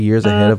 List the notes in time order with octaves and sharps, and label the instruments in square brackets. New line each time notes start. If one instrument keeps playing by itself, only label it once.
[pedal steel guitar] G#3